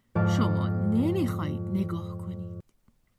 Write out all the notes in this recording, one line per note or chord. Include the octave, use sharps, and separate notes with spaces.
F2 G#2 F3 A4 F5 D6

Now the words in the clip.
شما نمی‌خواهید نگاه کنید.